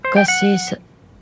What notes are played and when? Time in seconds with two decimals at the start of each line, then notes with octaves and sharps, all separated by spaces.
0.05 C5
0.16 G5
0.28 F#5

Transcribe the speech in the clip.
kas siis